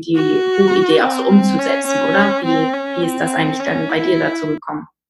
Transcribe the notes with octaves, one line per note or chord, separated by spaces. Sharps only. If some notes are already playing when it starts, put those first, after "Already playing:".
F#4
C4
C#4
C#4
C4
C#4
C4
C#4
E4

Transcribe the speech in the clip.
die Buchidee auch so umzusetzen, oder? Wie, wie ist das eigentlich dann bei dir dazu gekommen?